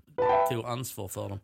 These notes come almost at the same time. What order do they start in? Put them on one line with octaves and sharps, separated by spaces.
B4 A5 B5 G5 E5